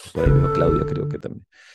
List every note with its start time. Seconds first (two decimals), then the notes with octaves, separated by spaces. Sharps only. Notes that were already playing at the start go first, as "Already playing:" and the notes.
0.16 B4
0.26 C#3 A4
0.68 D3